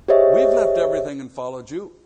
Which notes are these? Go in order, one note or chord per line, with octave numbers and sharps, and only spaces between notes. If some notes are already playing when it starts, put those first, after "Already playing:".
G4 G#4 C5 C#5 D#5 E5